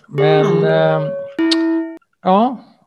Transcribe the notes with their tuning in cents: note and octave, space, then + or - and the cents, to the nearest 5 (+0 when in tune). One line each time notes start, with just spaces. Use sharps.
G#4 -45
C#5 +10
E4 -10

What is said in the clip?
Men ja. Eh, ja.